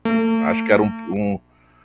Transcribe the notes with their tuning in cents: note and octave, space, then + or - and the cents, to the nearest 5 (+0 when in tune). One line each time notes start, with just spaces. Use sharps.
A3 +40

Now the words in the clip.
acho que era um, um,